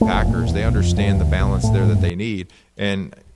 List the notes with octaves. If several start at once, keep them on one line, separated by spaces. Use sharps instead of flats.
A3
F1
A#2
E2
B1
F2
G2
D2
B1
A2
G#2
F#2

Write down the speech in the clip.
Packers. They understand the balance there that they need, and